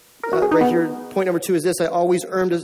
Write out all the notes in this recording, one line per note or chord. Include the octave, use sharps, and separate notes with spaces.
A#4
F#4
G#4
D#4
B3